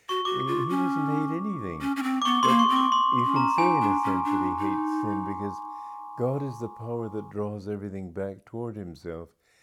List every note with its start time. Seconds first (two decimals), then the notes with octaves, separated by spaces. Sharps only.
0.09 F#4 C#6
0.25 F#4 D6
0.48 F4
0.70 C#4
1.81 C#4
1.96 C#4
2.03 C4
2.22 D6
2.25 B3 C#6
2.43 B3 C6
2.47 A#3
2.59 C#6
2.70 C4
2.76 D6
2.92 C6
3.25 C#4
3.36 A#5
3.58 D#4 G#5
3.81 D4
4.04 C#4
4.25 D4
4.59 D#4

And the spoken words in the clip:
he doesn't hate anything. But you can say, in a sense, that he hates sin because God is the power that draws everything back toward himself.